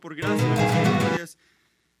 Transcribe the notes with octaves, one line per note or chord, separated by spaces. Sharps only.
D#3 G#3
B2
G2 D#3 G#4
G2 E3
G3 B3 F#4
E3 C#4